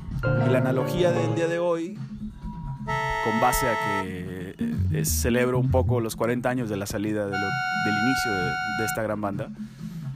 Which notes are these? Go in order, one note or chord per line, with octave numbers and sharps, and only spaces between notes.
A#2 D3 C5 F6
C3 A#4 E5
D4 G4 C#5
G#4 C#5
A4 E5 A#5
A#3
F#2
D#3
D#2
A#3
C3
F2
A#2
F#5 F6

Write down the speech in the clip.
Y la analogía del día de hoy, con base a que eh, celebro un poco los 40 años de la salida de lo, del inicio de, de esta gran banda,